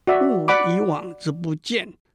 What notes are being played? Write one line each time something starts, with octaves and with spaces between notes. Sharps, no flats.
F#4 D5 E5
D5 F#5 B5 D6